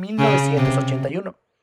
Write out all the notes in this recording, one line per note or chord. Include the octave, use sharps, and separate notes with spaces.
C#3
C3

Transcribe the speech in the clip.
1981.